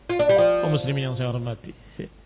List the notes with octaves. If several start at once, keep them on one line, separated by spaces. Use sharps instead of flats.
F4
D4
G3
F3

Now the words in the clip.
Kaum muslimin yang saya hormati.